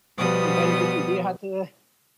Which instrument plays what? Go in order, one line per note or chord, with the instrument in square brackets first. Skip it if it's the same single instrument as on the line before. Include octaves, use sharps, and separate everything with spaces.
[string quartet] B2 F3 G3 B3 D#6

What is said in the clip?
Und wer eine gute Idee hatte,